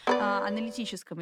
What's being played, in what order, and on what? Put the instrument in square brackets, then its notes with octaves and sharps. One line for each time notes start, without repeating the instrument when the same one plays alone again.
[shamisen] B3 B4 D5